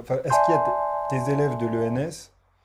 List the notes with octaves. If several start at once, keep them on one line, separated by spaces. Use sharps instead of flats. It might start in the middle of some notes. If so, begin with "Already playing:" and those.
D5 E5 G#5 A5 C6 G6